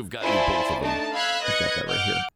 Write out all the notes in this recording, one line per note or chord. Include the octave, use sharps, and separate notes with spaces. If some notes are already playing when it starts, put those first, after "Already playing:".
E4 F4 C5 D5 G#5 A5
A3 D4 D#4 A5
F5 B5 E6 F#6 G#6
B4 D#5 F#6 G#6 A#6 C#7
F#5 D6 F6 G6